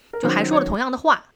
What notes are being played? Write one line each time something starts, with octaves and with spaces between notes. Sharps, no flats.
A#4
D#3 F#3 C#4 C5
C#5